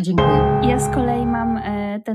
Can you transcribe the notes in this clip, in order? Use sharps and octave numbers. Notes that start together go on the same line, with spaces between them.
D1 C#2 G#4 C5 G5 G7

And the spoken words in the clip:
dziękuję. Ja z kolei mam te